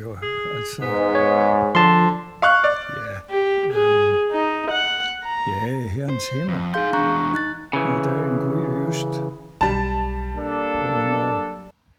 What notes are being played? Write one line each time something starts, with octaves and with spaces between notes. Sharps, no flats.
G#4
G#2 B3
C#5
D3 F3 A5 C6
F5 C#6 F#6
D5
G4
G#4
D#4
F#5
A#5
C5
F2
D#4 G#4 F5 C6 G6
E2 D4 A#5 C#6 F#6
D#4 F#6 A6
C#3 E3
B1 G3 A5
A#3 D4 A4
F#3